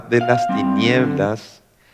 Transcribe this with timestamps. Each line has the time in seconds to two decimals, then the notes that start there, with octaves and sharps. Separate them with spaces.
0.21 F5
0.49 G3 C4
0.84 D3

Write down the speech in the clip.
de las tinieblas